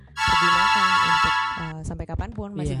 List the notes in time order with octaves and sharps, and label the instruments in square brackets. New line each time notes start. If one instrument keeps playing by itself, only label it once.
[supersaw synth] A5 B5 C#6 E6 F6 G#6